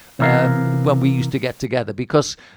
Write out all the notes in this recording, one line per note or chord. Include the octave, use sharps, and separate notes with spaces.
C3 E3 A#4 F5